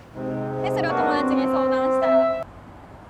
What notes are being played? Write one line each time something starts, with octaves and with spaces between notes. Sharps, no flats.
C3 G#3 D#4
F#3 A#3 B3 C#4 D4 F#4
C4
E5